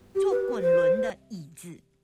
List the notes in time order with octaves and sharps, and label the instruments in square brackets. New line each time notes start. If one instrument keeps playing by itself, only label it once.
[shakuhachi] G4
B4
C5